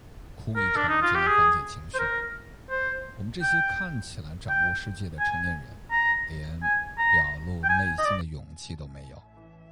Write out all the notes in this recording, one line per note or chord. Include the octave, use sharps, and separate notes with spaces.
A#4
D4
D#4
F4
G4
G#4
C5
A#4
C5
G5
G5
G#5
A#5
G#5
A#5
G5
G#5
D#5
D5